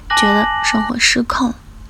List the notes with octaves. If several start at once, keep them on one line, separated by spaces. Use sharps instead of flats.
G#5 A5 D6 F#6 A#6 F#7